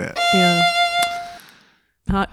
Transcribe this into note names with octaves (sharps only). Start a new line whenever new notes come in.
F5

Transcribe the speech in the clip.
it. Yeah. Hot